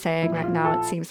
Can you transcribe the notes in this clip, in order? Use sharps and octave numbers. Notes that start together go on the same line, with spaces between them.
A#2 F3 E4
F4
A4